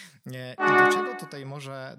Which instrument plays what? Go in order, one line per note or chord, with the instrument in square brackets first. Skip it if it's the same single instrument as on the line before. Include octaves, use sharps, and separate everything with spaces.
[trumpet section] G#3 D4 F#4